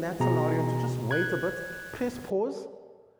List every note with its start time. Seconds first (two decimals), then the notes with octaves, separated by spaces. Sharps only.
0.20 B2 G#4 A#5
1.11 F#6 G#6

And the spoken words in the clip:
that scenario to just wait a bit, press pause,